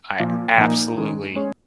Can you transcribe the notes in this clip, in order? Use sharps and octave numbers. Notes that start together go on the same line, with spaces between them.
A#2 F3 A#3
A#2 F3 A#3 D#4
D#3 G#3 C#4 G#4
G#3 C#4 G#4 C#5